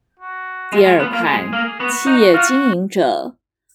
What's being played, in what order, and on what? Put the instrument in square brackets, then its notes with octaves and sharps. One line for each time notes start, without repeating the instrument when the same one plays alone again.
[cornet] F#4
[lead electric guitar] G#3 [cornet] F4
[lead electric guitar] G#3
B3
A#3
[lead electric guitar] G#3 [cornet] G#4
[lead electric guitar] A#3
[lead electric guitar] B3 [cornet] F#4
[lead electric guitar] D#4
[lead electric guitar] F4 [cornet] F#4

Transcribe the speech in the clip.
第二款，企业经营者，